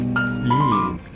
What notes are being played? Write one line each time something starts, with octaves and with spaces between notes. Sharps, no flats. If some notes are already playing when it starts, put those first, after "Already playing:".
Already playing: B1 B2 G3
F6
B5
C6
D6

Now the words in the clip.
阴影